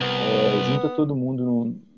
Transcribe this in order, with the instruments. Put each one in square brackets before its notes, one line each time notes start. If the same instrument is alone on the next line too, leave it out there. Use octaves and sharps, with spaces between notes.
[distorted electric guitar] C2 [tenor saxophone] B3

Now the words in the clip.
É, junta todo mundo no,